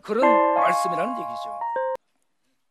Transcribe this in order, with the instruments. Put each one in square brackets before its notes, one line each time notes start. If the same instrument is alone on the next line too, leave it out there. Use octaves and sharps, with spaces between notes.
[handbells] E4 C5 D5 A5 C6 C7
D#5 F5 G#5 C6 C#6
A#5
C5